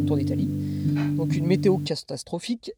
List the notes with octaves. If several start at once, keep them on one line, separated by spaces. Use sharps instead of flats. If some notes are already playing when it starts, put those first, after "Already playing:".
Already playing: G1 D3 C4
G2
D3
D3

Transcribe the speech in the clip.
autour d'Italie. Donc une météo catastrophique.